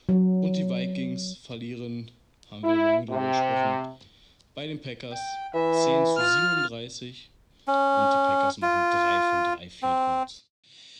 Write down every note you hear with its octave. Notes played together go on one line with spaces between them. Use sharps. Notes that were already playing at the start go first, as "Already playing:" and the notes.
F#3
E4
C3
G5
E3 E5
F4 F6
C#4
F4
C4